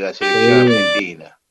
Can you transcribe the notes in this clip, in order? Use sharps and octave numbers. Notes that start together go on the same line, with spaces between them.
G4
D5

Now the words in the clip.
la selección Sí. argentina.